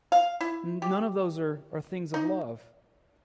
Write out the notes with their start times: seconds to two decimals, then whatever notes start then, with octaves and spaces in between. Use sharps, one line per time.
0.12 F5
0.41 E4
0.82 G4
2.14 D#4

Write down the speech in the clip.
None of those are, are things of love.